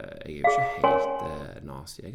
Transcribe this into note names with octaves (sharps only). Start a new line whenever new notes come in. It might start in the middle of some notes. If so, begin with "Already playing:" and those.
G#4 F5
C#4 A#4 C#5 G#5 C6